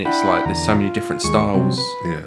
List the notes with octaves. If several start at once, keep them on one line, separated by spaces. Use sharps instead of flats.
D4 E4 F#5 G5 B5
E2 D3 A#5
F4
D#2 G#3 C#6
C3 F#3 G3 C4
B4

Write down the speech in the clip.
it's like there's so many different styles. yeah,